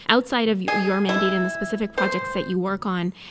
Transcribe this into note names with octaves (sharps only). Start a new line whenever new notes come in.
G#4
E4
C5